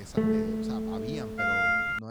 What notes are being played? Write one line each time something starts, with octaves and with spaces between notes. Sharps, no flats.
A3
F5